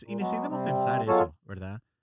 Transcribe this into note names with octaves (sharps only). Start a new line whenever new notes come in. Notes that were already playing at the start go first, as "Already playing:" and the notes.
A#2
F#3 G#3 B3
C3 G3 C4
F#3 G#3 B3 F4 A4 C#5